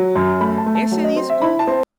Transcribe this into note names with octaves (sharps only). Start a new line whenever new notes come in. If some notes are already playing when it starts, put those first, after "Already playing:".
Already playing: F#3
F#2
A3 B5
A5
A3
A5
F#3
D#5
C4 C5
E5
E4 B5
A5
C4